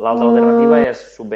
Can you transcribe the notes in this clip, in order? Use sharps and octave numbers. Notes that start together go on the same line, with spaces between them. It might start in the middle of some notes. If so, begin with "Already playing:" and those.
A#3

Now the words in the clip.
l'altra alternativa és